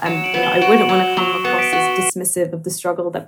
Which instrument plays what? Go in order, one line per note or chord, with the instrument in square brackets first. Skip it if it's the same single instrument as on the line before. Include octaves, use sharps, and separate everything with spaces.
[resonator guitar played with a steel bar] F#3 [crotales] C#7 E7
[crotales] D7 F#7
[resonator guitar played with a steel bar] B3
[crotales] E7 G7
[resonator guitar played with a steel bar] F#4 [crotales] D7 F#7
[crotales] D7 F#7
[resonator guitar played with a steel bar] F#3
[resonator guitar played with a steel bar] F#3 [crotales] E7 G7
[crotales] D7 F#7
[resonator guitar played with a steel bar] B3 [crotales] C#7 E7
[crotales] B6 D7
[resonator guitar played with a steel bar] F#4